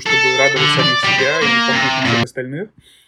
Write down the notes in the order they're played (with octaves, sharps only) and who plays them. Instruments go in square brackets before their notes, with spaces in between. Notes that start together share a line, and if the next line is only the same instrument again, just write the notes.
[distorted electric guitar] A4
D3
D5
G3
C5
A#3
C3
A#2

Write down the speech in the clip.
чтобы радовать самих себя и попутно всех остальных.